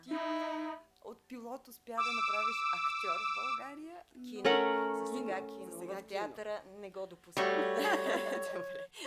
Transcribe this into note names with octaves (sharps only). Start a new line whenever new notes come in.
D#4 E4
D6 E6
A3 C#4 A#4 F#5
G3 A3 F#4 C#5